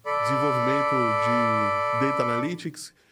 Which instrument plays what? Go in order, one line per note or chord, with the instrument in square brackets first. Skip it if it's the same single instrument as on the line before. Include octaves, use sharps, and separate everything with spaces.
[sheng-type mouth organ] A4 D5 B5